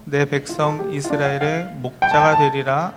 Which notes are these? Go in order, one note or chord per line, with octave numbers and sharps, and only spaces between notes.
F4
A4
G4
F4
D4
F5
F5
G5
A5
G5
A5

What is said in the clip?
내 백성 이스라엘의 목자가 되리라